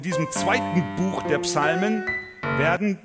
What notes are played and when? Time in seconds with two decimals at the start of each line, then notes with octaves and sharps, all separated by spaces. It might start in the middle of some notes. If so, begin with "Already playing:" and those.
0.12 C5
0.36 G2
1.25 F3
1.62 F#4
2.07 B6
2.43 F#1